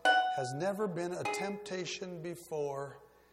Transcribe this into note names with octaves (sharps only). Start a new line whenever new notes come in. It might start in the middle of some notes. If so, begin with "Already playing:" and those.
F#5
G#4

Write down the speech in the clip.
has never been a temptation before